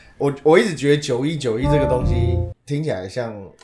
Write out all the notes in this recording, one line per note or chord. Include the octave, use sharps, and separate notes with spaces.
G1 D2 D4
A#1 F2 F3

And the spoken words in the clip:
我我一直觉得九一九一这个东西听起来像